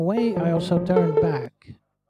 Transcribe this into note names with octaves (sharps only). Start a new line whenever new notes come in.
A4
F3
F3
F3
A4
A4